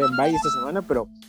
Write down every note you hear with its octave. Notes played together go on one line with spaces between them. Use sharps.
E6
F6
G5
A5
E6